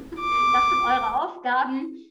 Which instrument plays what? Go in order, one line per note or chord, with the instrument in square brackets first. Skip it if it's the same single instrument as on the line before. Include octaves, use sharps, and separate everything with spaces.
[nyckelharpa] D6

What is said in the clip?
das sind eure Aufgaben.